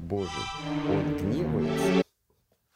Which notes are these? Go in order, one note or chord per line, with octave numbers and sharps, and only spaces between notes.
G5 B5 D6 E6 G6
D3 D#3
D#2
F#3 C#4 G4 A4 E5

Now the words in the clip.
Божий, он гневается,